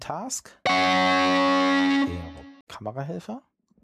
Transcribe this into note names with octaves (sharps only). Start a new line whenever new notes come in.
C#4 F#5